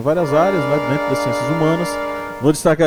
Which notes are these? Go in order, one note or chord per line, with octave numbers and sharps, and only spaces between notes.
G#3 D4 A#4 B4 D5 F5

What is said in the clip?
várias áreas, né, dentro das ciências humanas. Vou destacar